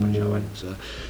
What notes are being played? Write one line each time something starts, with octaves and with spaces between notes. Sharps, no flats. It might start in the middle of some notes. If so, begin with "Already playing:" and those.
Already playing: G#2
G#3